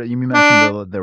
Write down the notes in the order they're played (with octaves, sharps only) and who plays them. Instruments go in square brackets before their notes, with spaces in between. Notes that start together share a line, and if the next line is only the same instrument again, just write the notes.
[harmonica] D4